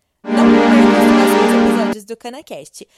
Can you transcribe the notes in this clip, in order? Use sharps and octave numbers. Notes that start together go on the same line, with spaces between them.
G3 G#3 A#3 D4